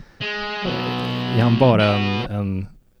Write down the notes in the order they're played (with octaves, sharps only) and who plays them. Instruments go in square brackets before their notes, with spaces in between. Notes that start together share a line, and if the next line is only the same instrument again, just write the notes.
[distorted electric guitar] G#3
B2 F#3
F#4 B4